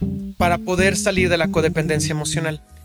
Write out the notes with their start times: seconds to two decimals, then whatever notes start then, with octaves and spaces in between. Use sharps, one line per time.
0.01 F2 C#3 G3
0.40 F2 C#3 A3
0.78 F2 C#3 G#3
1.18 F2 C#3 A#3
1.44 G3
1.56 F#2 D3 F#3
1.66 F3
1.76 E3
1.85 F3
1.94 F#2 D3 D#3
2.34 D3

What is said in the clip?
para poder salir de la codependencia emocional.